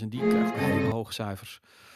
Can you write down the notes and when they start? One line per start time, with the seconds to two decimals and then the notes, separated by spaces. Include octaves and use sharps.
0.17 F3 A3 A#3 F4 G#4
0.56 G2 C#3 C4 A4 C#5 D#5